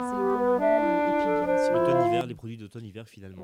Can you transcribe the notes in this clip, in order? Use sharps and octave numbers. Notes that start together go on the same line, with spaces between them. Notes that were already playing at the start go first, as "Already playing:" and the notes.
Already playing: B3
G4
B4
D4 E5
E4
E4
A4
D4 C5
F4
E4
F5